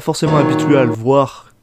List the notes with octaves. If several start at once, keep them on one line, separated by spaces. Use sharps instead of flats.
A#2 D#3 E3 F#3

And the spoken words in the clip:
forcément habitué à le voir.